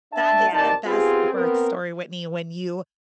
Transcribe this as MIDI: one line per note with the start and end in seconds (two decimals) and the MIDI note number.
0.12 0.44 62
0.12 0.44 76
0.12 0.44 81
0.53 0.73 40
0.53 0.73 48
0.53 0.73 63
0.53 0.73 70
0.53 0.73 74
0.53 0.73 81
0.85 1.31 59
0.85 1.31 60
0.85 1.31 65
0.85 1.31 67
0.85 1.31 68
1.32 1.70 59
1.32 1.70 60
1.32 1.70 70